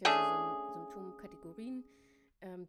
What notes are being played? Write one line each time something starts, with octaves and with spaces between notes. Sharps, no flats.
A3 C#4 D4 G#4